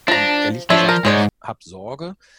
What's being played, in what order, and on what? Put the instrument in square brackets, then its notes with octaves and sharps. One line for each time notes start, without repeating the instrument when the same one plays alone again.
[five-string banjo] F3 A#5 [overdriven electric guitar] D4
[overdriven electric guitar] F3 [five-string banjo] D4 C#5 E5
[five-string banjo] A#4
[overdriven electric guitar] G#2 [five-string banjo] G#3 C#5 D5